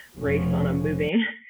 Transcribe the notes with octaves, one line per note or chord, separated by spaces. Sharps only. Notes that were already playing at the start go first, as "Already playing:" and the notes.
F1 B2 F3 C#4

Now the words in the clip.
race on a moving